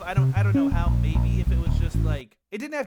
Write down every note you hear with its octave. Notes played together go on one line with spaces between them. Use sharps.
C3
G#2
C#4
D1
A#1
A#1
B1
D1
A1